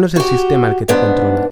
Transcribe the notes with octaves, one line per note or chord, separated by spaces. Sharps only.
F#4 G4
G#2 B3 D4